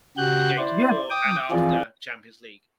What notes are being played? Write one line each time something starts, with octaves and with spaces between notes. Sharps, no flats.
C#3 F#4 G4 F#6 G6
E4 C5 D5
G5 D6 D#6
E3 F3 C4 F4 G#4 D5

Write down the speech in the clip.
the games Yeah. before and after Champions League?